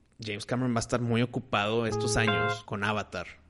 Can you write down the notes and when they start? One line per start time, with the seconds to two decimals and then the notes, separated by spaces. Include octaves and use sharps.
1.89 A2 G#4
2.28 C5 F5